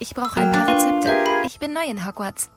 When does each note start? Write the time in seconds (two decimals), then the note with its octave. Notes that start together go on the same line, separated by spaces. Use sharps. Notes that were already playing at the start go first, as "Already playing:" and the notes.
0.25 E6
0.37 F#3 A#3 G5
0.54 D4
0.68 F4 B4 C#6 D#7
1.06 G4 G#4 A#4 B4 E5 G6
1.25 F5 B5